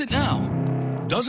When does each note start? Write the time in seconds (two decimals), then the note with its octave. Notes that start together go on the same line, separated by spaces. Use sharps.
0.10 E2 A2
0.31 G2 C3
0.51 C3 E3